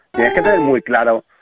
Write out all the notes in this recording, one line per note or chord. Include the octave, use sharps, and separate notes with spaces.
F#4 F#5
G#5
G4 G5
G#4 G#5
A4 A5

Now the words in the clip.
Tienes que tener muy claro